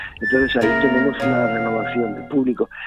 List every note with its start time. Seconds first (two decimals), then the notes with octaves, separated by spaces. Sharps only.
0.22 A6
0.61 C#3 A#3 E4 A#4
1.20 E2 B2 C#4 F5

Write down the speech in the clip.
Entonces ahí tenemos una renovación público.